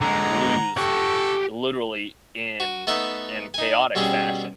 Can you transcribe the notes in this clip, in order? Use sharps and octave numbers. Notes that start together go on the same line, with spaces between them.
D3 G#3 F#5 A#5
G4 A4 F#5 C#6
F#4
A3 B3 D#4 B4 E5 A5
D#4 G#5
B2 G3 C4 C#4 G#4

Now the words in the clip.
lose literally in in chaotic fashion.